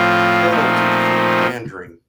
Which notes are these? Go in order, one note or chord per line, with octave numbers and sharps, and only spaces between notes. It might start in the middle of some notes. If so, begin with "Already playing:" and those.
Already playing: A2 F3 C4 F4
A#2 F3 A3 C4 D#4